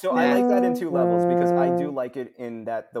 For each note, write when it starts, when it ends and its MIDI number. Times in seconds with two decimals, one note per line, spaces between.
0.13 0.79 59
0.93 1.87 53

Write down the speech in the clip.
So I like that in two levels because I do like it in that the